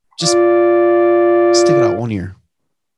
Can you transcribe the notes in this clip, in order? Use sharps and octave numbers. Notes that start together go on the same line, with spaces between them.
F4 D5